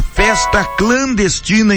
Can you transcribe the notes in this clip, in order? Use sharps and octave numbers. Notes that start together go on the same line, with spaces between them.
B4 E5 F#5 B5
C#5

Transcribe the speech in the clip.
festa clandestina